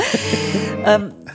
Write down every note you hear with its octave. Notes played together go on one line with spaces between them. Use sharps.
G2 D#3 A3 D#4 A4
C5